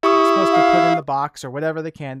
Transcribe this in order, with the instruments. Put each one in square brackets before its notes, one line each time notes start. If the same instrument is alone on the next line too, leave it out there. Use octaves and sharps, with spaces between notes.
[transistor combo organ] E4 [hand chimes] G4 C#6 D#6
[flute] F5